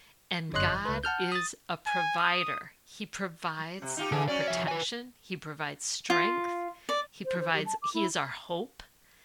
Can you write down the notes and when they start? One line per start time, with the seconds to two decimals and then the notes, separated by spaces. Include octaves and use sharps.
0.53 G1 F#2 C#5 D#5 C6 F#6
0.85 C#2 B4
1.03 F#5 A5 F6 G6
1.32 D#6 A6
1.86 G#5
2.19 D#6
3.82 C3
3.97 D#4 F4 G4
4.12 D3 E3 G#4
4.28 F#3 C#4 D5
4.47 F3 E5
4.68 B4 G#5
6.10 F4
6.89 D5
7.24 C5
7.40 C5
7.53 G4
7.66 A5
7.82 D6
7.94 E4